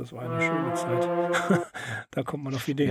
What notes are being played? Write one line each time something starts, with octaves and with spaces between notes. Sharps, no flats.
E3
F3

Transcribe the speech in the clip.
Das war eine schöne Zeit. da kommt man auf Ideen.